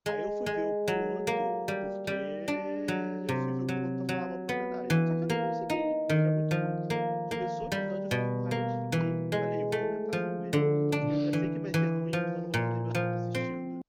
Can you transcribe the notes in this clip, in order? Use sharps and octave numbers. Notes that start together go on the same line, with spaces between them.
G#3
G#3
F#3
A#3
G3
G3
D4
F#3
C3
F#3
F#3
B3
E3
A#3
D#4
D#3
F3
A#3
A#3
G3
B2
A#3
E3
G#3
A3
F3
D3
D4
E3
E3
F3
A#2
F3
C4